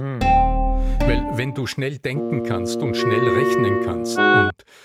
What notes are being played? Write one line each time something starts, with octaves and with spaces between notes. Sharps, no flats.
D#1 C4
D4
A#2
F#4
G#2 F#4